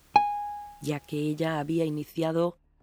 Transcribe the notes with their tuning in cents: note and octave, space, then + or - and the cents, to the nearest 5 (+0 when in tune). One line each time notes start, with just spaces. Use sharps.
G#5 -10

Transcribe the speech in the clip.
ya que ella había iniciado